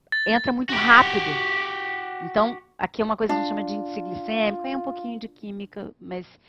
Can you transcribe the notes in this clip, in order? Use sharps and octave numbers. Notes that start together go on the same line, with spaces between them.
A6
F#4 G4
D4 F4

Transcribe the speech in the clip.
entra muito rápido. Então, aqui é uma coisa que a gente chama de índice glicêmico, aí é um pouquinho de química, mas